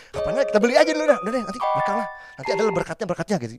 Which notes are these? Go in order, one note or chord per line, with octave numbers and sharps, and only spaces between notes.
G#4 C#5 D#5
B4 C5 D7
D#6
D#5 F#5 G5 B5 C#6 D6
A6
G4 A5 A#5 C7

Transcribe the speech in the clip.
Kapan lagi? Kita beli aja dulu dah. Udah deh, nanti belakang lah. Nanti adalah berkatnya berkatnya gitu.